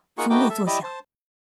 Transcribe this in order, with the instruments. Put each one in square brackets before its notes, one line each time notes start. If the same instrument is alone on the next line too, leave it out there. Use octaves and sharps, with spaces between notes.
[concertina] A#3 D#4 F4 G#4 F#5 C#6
A3 B3 D#4 F#4 G5 D6
A4 E5
E4 G4 D5 D#5
C5 A5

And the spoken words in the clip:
风裂作响。